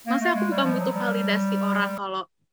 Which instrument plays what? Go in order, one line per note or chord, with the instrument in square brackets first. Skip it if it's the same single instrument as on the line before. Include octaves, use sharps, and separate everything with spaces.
[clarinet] A#3
A3
G#3
G3
F3
F#3
G3
G3